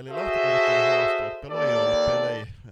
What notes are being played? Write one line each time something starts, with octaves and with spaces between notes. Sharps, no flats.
F#4 G#4 A4 C5 D#5 E5
D#2 G4 A4 D5